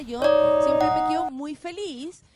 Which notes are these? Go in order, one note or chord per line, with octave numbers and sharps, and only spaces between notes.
D#4 C#5 D5
F#5